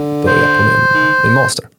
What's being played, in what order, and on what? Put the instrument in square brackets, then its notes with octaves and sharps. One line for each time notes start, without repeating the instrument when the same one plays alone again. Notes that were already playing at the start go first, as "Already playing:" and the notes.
Already playing: [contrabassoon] D3
[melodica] C5
[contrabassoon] D#3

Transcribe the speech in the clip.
börja på min, min master.